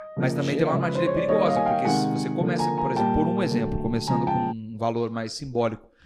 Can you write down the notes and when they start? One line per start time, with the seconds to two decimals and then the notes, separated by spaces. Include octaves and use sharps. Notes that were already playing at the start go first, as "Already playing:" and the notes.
Already playing: D#5
0.17 C#3 F3 A#3
0.72 C#3 F3 G#3
0.84 B4
0.95 C5
1.07 C#5
1.17 D5
1.28 D#3 G3 A#3 C#5 D#5
1.47 D#5 F5
1.56 G#5
1.66 F5 G5
1.84 C3 D#3 G#3 F#5 G#5
2.41 D3 F3 A#3
2.59 G#5 A#5
2.77 G#5 A#5
2.95 A#2 G3 A#3 G5 A5
3.51 D3 F#3 A3
4.08 C#3 F3 G#3 G#5 A#5
4.27 G5 A5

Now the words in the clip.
Mas também Geral. tem uma armadilha perigosa, porque se você começa, por exemplo, por um exemplo, começando com um valor mais simbólico